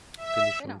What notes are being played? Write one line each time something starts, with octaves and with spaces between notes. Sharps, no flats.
E5